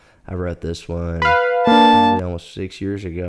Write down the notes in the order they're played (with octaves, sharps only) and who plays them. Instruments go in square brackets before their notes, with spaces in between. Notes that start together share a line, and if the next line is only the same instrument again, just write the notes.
[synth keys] B4 F5
[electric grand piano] A#3 D4 [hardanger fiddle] A5